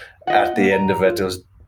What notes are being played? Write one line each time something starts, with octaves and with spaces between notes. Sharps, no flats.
F4 D#5 F#5
A#3
A#5
F4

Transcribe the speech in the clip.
at the end of it it was